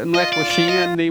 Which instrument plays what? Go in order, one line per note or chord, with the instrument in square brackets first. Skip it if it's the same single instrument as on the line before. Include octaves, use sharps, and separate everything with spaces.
[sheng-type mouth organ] F4 [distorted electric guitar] D#5
[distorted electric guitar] D5
D5
D#5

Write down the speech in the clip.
é, não é coxinha nem